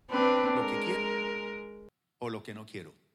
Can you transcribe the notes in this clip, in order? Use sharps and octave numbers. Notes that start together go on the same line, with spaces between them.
C4 D4 B4
G#3 A#4